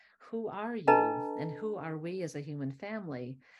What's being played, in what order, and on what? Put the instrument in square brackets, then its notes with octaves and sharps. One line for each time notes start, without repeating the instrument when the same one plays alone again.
[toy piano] D4 A4 B4 D#5 A5 A#5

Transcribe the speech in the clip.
who are you and who are we as a human family?